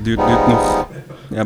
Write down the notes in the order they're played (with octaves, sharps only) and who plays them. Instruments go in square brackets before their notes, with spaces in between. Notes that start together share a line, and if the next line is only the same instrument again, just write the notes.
[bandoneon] F3 G3 G#3 B3 D#4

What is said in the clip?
duurt, duurt nog... Ja,